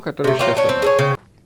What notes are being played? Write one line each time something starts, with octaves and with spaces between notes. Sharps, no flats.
C3 A3
F#3 F4 G4
C#4 D4
C4
G#4 A4 C#5
C#3 G5